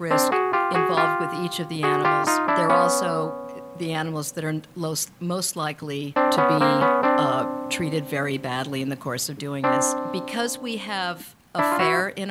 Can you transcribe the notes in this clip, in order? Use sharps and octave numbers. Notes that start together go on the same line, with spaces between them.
C4 D4
F#4 G#4
F4 G4
F#4 G#4
F4 G4
F#4 G#4
F4 G4
D#4 F4
D4 E4
B3 C#4
C4 D4
B3 C#4
A#3 C4
B3 C#4
C4 D4
C4 D4
D4 E4
F4
E4 F#4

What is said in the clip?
risk involved with each of the animals. They're also the animals that are most, most likely to be uh, treated very badly in the course of doing this. Because we have a fair in